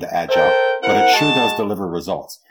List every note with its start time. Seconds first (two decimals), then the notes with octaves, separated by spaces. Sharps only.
0.29 A4 A#4 C5 E5 G5
0.82 C4 E4 A#4 F#5
1.12 G#3 F#4 A5